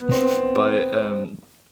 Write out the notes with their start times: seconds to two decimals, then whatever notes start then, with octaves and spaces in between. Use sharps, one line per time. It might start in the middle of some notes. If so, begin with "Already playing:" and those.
Already playing: B3
0.11 C4